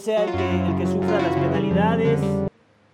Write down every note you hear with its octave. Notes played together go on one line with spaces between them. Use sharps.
F#3 F#4
F4
F#2 E4 F#4
F#2
C#3
F#3
F#2
F4
F#2 E4 F#4
C#3
G3
F2
F2
D3
G3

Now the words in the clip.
sea el que, el que sufra las penalidades,